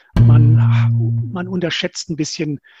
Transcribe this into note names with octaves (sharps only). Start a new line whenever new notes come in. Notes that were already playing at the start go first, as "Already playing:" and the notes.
A#2